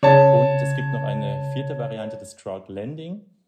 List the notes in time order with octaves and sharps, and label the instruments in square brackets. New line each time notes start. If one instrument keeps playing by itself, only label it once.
[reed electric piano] C#3 [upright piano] C#5 A5